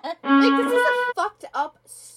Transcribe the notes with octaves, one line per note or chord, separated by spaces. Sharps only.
C#4
B4